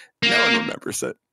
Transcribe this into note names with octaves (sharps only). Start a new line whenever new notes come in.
A#3